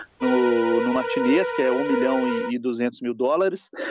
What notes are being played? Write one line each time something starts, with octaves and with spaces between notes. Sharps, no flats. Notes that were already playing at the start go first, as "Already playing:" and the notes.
A#4 B4